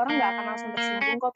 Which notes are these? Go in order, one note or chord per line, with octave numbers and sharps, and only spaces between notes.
A#3
A#3
C#4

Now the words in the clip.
Orang nggak akan langsung tersinggung kok.